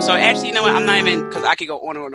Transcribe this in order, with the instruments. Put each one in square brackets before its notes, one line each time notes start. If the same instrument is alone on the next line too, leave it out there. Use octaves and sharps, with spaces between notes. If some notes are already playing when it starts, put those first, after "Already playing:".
Already playing: [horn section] C#3 F3 G#3 C4 D#4 [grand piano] F#4 G#4
[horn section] D3 F#3 A3
[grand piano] G4 A4
G4 A4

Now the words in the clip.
So actually, you know what? I'm not even because I could go on and on.